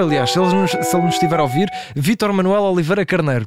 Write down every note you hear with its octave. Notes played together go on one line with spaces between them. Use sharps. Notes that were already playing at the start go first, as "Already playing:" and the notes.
Already playing: F#4
B4 G5
B4 A5
E4 F#5
G4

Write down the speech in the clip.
aliás, se ele, nos, se ele nos estiver a ouvir, Vítor Manuel Oliveira Carneiro.